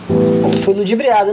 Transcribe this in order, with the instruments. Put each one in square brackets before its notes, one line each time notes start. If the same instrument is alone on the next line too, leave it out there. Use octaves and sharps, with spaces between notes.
[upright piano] A2 E3 G3 B3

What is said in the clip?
Fui ludibriado.